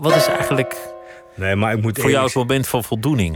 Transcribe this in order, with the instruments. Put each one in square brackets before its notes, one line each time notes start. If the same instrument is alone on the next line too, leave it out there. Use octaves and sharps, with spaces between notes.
[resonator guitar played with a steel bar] F4 C5 C#5 D#5 E5 F#5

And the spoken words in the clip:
Wat is eigenlijk Nee, maar ik moet voor jou het moment van voldoening?